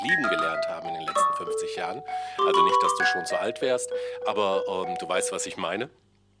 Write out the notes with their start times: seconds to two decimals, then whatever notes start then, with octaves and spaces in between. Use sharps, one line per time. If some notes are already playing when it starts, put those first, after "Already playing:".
Already playing: G5
0.09 G#6 A#6
0.24 E5 D#6 F6
0.39 D#6 F6
0.54 E5
0.85 G5
1.08 E6
1.15 D5 C#6 D#6
1.47 A4
1.77 F#5
2.08 F#5
2.38 G4 C6 D6
2.54 B5 C#6
2.69 B4 B5 C#6
2.84 C6 D6
3.00 F#5 F#6 G#6
3.30 D#5
3.61 B4
3.91 B4
4.22 B4
4.53 B4
4.84 F#5
5.14 B4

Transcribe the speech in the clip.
lieben gelernt haben in den letzten 50 Jahren. Also nicht, dass du schon so alt wärst, aber ähm, du weißt, was ich meine.